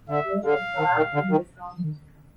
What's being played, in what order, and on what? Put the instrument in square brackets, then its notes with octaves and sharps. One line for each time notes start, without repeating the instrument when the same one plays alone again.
[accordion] D3 [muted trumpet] E5
[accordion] D3 [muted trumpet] F5
[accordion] D#3
D#3
D3
D#3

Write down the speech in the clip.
longe das palavras em direção à música,